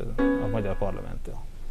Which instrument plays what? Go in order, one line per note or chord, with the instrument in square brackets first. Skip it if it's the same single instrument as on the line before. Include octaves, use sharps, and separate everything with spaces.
[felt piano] B3 C#4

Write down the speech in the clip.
a magyar parlamenttől.